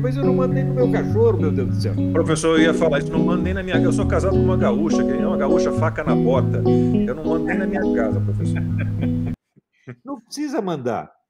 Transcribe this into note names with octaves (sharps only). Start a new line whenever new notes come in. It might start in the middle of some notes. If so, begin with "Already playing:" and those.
Already playing: C#3
F#3 C#4 F#4
C#3
F#3 C#4 F#4
G#2
F#3 C#4
G#2
F#3 C#4
D#3
F#3 B3 D#4 G#4
D#3
F#3 B3 D#4 G#4
E2
B2 A3 C#4 F#4
E2
B2 A3 C#4 F#4
G#3
B3 F#4 C#5
G#3
B3 F#4 C#5
A2
E3 B3 F#4
A2
E3 B3 F#4
G#3
B3 D#4 G#4
G#3
B3 D#4 G#4
G#2
E3 B3
G#2
E3 B3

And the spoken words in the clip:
Mas eu não mando nem no meu cachorro, meu Deus do céu. Professor, eu ia falar isso, não mando nem na minha. Eu sou casado com uma gaúcha, que é uma gaúcha faca na bota. Eu não mando nem na minha casa, professor. não precisa mandar,